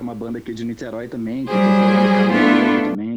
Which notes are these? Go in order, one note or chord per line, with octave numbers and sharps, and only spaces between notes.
F#3 G3 G#4 C5
A3 B3 D4 E4 F4 A4